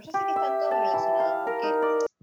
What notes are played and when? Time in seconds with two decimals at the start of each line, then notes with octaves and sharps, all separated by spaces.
0.14 G4
0.36 E5
0.71 A5
0.94 E3
1.20 F5
1.47 A#4
1.63 D#4
1.82 D5